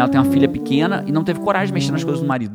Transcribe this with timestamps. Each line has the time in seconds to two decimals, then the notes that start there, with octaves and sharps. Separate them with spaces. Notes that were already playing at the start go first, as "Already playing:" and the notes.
Already playing: C#4
0.10 G2
0.27 F3
0.43 D3
0.60 A#3
0.76 D3
0.92 G3
1.10 G3
1.26 E4
1.42 G3
1.58 C#3
1.75 C#3
1.92 E3